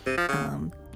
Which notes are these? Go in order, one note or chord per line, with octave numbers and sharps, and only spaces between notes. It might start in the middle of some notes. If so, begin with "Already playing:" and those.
C3
F3
C#3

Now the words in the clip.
um,